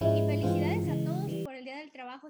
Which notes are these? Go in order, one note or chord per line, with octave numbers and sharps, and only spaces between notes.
G#2 F3 G#3 C#4 E4
G2 E3 G#3 C4 F4
C#3 E3 G#3
E3 G3